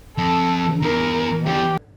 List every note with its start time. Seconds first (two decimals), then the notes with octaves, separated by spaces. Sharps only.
0.17 F2 A4
0.82 E2 A#4
1.46 E2 G4